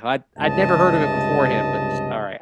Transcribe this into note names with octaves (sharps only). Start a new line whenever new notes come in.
C#2 G2 C3 D#5 A5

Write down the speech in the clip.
I'd I'd never heard of it before him, but all right.